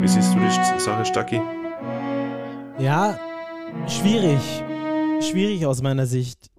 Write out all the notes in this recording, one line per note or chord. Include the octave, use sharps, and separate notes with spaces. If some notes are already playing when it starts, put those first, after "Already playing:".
Already playing: B2 F#3 B3
F#4
E4
B2 A#3 C#4
E4
C#3 E3 A#3
D#4
D#4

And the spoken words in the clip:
Wie siehst du die Sache, Stacki? Ja, schwierig. Schwierig aus meiner Sicht.